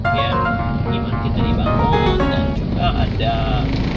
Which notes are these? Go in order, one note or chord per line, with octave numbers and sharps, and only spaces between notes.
A#2 F5 F6
C#5 C#6
F#3 A#3 C5 C6
F5 F6
A#2
F#3 A#3
A#2
F#3 A#3
A#2 D#5 D#6
A#4 A#5
F#3 A#3 G#4 G#5
F#4 F#5
C3 C#4 C#5